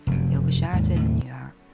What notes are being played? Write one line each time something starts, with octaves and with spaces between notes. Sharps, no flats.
F1 F#2
D#2 G#2
D#2 A2 A3